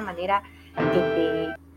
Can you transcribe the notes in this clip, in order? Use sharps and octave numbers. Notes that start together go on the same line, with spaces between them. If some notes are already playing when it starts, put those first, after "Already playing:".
E2 C3 D#3 A4 E5 G5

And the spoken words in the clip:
manera que te,